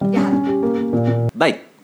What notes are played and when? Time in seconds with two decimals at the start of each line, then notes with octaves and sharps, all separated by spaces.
0.01 G3
0.16 C#4
0.32 C#4
0.47 G4
0.62 A#3
0.77 A#3
0.93 A#2
1.08 A#2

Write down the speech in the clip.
jahat. baik,